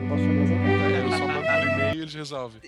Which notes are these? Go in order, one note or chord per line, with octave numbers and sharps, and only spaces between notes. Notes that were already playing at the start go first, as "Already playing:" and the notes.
Already playing: G2 F#3 B3 D4
G4
F#4
G2 E3 B3 D4 E5